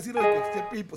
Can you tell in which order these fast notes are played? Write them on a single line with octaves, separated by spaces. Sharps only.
G#5 G#4 D#5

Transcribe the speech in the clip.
decir hoy que este Pipo